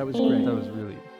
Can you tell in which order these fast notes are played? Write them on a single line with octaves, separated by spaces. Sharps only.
A#3 C4 A3